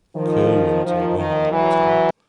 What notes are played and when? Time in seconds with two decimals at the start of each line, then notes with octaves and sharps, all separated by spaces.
0.16 D#3 F3
0.84 D#3 F3
1.18 D#3 F3
1.52 E3 F#3